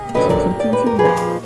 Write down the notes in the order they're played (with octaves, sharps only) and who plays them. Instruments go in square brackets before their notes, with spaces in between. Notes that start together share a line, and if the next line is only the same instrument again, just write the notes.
[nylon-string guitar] F#2 D3 F#3 B4 D#5
A#4 D5
D5
B4
A#4
G#4 B4
F2 F3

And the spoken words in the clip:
平平静静的